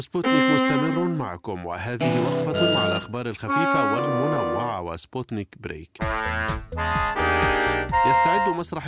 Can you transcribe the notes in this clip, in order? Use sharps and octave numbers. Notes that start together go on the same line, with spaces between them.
C4
C3 E3 D4
G2 F3 A4 D#5 F6
C#4
D#3 B3 F4 D5
A2
C#3 G#3 D#5 A5 C6
A#3 D4 D#4 G4 G#4
C5 F5 A#5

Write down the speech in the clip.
سبوتنيك مستمر معكم وهذه وقفة مع الأخبار الخفيفة والمنوعة وسبوتنيك break. يستعد مسرح